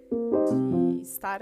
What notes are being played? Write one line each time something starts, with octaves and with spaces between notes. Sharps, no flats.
A#3
D#4 G4 C5 D#5
C3
F3 C4 F4